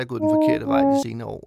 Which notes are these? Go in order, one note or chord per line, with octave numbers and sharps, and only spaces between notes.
D#4
C#4